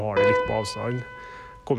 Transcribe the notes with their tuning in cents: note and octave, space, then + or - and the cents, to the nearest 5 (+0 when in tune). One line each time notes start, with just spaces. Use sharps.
B4 +20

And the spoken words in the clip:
har det litt på avstand Kom